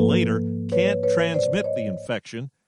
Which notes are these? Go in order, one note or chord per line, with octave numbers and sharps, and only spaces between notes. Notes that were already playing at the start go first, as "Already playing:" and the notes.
Already playing: G#2 F3 A#3 A4 B4
B4 C#5
B4 C#5
C5 D5
C#5 D#5